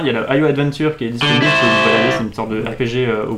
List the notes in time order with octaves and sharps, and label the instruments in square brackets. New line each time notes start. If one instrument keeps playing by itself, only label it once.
[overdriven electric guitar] D3
E4 C5